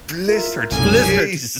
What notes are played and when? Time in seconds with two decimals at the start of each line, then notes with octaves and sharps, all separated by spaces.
0.28 F4 A#4 E5
0.71 B1 F#2 A2 C3 D4 A4 G#5